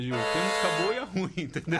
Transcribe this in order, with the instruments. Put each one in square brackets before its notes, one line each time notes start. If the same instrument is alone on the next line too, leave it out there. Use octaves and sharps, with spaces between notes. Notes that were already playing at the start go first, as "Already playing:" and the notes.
[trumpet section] G#3 A4 B4 C#5 D#5 F5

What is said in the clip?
Gil. Tem música boa e a ruim, entendeu?